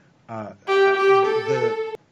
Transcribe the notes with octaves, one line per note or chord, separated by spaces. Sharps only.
G4
G4
A4